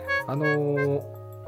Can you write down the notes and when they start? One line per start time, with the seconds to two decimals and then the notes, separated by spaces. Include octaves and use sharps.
0.08 C#5
0.43 C#5
0.76 C5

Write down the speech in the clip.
あのー